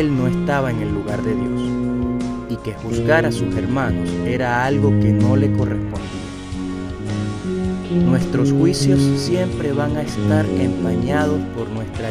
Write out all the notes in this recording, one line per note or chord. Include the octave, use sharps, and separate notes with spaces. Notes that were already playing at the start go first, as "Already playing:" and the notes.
F3
D#3
B2
A#2
F#2
F2
G#2
F#2
G#2
F#3
F3
C#3
C#3
A#2
A#2
G#2
F#2
F2
F#2